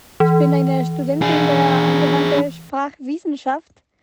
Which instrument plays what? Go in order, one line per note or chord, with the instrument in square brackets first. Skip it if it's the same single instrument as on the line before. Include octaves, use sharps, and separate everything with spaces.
[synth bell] E3
[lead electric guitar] D4 G#4